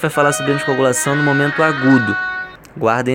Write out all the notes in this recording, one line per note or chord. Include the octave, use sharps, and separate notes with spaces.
F#5
D#5
D#4
D#4
G#4
F#4
D#4
C#4
D#4
F#4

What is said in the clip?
vai falar sobre anticoagulação no momento agudo. Guardem